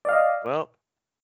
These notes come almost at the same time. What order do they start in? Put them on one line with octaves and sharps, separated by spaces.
D5 F5 D#5